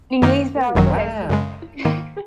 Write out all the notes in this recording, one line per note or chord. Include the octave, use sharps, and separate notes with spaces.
F#2 D#3 A#3 D#4
G#1 F#2 D#3 F#3
F#2 C#3 G#3
G#2 D#3 A#3